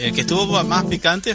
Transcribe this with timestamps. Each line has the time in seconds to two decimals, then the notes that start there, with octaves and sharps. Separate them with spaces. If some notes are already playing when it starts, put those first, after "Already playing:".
0.05 F3 A3
0.28 E3 G3
0.50 D3 F3
0.64 A3
0.75 G3
0.84 F3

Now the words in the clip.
el que estuvo más picante